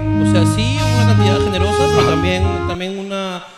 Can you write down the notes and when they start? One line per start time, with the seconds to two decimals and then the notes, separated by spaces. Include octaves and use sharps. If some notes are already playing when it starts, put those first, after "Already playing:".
Already playing: G#1 D#4
0.14 G#2
0.34 D#3
0.55 G#1
0.76 G#1 D#4
0.97 G#2
1.17 C#4 G#4
1.39 F2
1.59 F2 G#4
1.80 D#3
2.01 C#4
2.22 F2
2.42 F2 F4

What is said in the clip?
O sea, sí, una cantidad generosa, pero Ajá. también, también una...